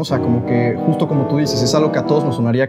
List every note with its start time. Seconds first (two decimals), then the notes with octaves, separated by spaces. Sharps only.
0.05 F#2 D#3 F#3
0.38 D#3 G3 B3
0.70 D#3 G3 B3
1.03 G#2 E3 A3 D4
1.35 D2 C#3 F3 A3
1.67 E3 G3 A#3 D#4
2.00 E3 G3 B3 E4
2.33 G3